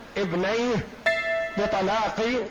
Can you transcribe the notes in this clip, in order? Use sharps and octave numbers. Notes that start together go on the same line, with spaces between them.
E5 A6 C7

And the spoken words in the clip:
ابنيه بطلاق